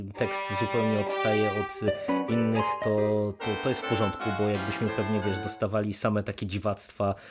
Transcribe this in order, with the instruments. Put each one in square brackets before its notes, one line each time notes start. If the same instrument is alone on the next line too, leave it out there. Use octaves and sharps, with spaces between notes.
[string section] G3
G4
[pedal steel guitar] D5
F#3 C#4 B4 B5
G4 A4 B4 D5
G#4 G#5 A#5 C6
D#5
G4 G#4
[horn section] A3 B3 D4 A#4 C5 G5
A2 C4 D4 A4
G#3 F4 F#4
E3 F3 G3 C4 C#4 F4
A2 C5
A2 F#5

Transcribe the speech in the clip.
tekst zupełnie odstaje od innych, to, to, to jest w porządku, bo jakbyśmy pewnie, wiesz, dostawali same takie dziwactwa,